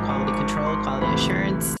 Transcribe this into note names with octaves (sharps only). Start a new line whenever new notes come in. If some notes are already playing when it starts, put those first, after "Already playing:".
Already playing: G#1 G#2 F3 G#3 D6
C#6
D6
C#6
C6
D2 C3 E3 B5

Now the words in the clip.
quality control, quality assurance.